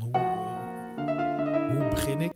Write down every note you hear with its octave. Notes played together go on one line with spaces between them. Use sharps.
F3 F#4 F#5
A#3
D3 F5
E5
F4 F5
D3 E5
D#5
E4 E5
G3 D#4 D#5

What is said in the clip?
hoe, hoe, hoe begin ik?